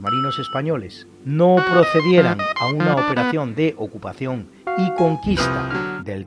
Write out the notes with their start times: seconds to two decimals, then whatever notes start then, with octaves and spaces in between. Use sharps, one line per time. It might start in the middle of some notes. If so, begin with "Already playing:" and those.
0.07 E6
1.57 F#4
1.83 D#5
2.00 C6
2.18 F3
2.39 D#5
2.56 C6
2.80 F3
2.97 D4
3.17 B3
4.67 F#4 F5
4.98 G#5
5.23 A#1 E2
5.37 C2 F3 B4 D#6 F6 G6
5.71 D3 F#3 F6